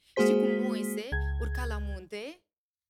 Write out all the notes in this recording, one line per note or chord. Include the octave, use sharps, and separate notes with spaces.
G#3 A#3 F#4 G#4 C5 B6
C#2 G#6